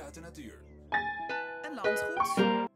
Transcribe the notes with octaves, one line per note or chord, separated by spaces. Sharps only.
G#5 A6
B4 A5
G#4 B4 D#5
G5 C#6
G3 A#3 A#4 C5 A#5